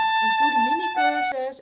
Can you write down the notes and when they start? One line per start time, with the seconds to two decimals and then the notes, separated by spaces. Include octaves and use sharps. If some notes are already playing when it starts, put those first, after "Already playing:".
Already playing: A5
0.79 A5
0.96 F#5
1.13 F#5